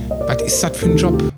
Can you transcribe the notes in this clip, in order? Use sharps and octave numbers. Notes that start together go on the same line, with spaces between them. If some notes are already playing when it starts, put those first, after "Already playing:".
Already playing: C2 A#2
D#5
D5
A#4
C5
D2 C3 D#3 A4
F4
G4